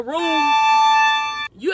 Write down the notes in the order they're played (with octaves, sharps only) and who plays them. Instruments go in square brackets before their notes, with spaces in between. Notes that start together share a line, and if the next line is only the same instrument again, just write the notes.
[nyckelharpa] A5 D6